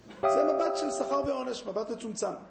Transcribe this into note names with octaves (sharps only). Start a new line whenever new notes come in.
G4 C#5 E5 F5 G5 D#6